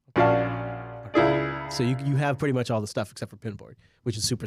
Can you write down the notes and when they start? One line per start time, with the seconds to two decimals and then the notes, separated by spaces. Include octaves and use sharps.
0.16 A#1 C#4 F#4 D5 F5 A5
1.14 C#2 E4 G#4 D5